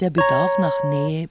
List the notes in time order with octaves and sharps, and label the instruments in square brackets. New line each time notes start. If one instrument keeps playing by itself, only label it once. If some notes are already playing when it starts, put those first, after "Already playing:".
[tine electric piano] C#5 A#5